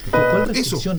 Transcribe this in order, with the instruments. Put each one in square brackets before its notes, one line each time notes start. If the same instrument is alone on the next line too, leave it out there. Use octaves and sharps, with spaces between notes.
[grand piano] A#2 B4 D#5